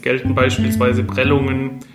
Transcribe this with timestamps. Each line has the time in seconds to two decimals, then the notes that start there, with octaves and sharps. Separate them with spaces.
0.25 G2 C4
0.41 G2 B3
0.58 G2 A3
0.75 G2
0.91 G2
1.08 G2
1.24 F#2 B3
1.41 F#2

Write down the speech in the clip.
gelten beispielsweise Prellungen,